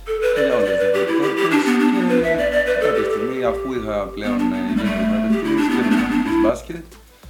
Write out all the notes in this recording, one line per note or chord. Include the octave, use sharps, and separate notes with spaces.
A4
B4
D5
B4
D5
B4
G4
E4
G4
G4
D4
B3
D4
B3
B4
E5
D5
D5
B4
A4
G4
B3
D4
B3
A3
G3
A3
G4
E4
D4
B3
A3
D4
B3
D4
E4